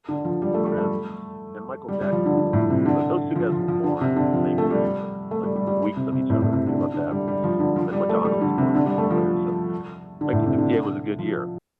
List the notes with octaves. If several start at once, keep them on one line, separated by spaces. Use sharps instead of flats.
D3
F3
G3
A3
G3
A3
G3
G3
F3
D3
D3
A2
C3
D3
F3
F3
F3
D3
C3
D3
F3
A3
G3
A3
G3
G3
G3
C3
C3
A2
A2
C3
D3
D3
D3
G3
G3
F3
D3
F3
G3
A3
G3
D3
C3
D3
G3
A3
F3
D3
A2
C3
D3
F3